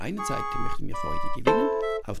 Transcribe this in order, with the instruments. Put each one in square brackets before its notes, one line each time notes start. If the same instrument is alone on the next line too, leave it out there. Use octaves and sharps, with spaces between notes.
[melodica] G#4 C#6
D5 B5
[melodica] E4 [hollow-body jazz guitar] A4 C5
[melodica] E5